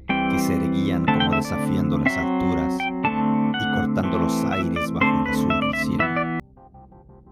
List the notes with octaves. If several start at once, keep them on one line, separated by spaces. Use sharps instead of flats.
E3 G3 C4 G5
D3 A3 C4 A5
G5
E5
D5
F#3 C4 E5
G5
D3 A3 C4 A5
F#5
E3 A3 C4
E5
D5
D3 A3 C4 C5
B4
E5
D5
E5
E3 B3 E5
D5